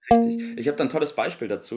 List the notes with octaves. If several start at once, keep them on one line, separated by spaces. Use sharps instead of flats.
A#3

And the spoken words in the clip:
Richtig. Ich habe da ein tolles Beispiel dazu.